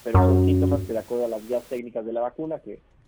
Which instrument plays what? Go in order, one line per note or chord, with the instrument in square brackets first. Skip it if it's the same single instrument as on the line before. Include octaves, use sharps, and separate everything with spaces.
[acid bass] F#2